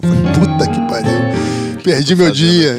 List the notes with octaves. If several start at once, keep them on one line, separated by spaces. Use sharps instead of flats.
F3
F#2 D#3 C#4 D4
G5
A#3 G#4
A#2 C4 A4 C#5
A#3 D#4 G4